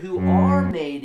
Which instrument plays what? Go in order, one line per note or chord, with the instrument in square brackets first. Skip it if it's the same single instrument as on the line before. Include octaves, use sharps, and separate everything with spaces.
[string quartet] F#2